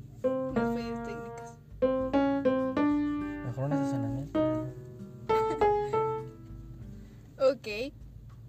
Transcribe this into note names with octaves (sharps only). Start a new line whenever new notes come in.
C4
A#3
C4
C#4
C4
D4
C#4
D#4
A4
G#4
A4